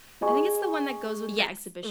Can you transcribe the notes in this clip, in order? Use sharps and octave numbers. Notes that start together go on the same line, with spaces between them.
G#4 D#5 G#5 C#6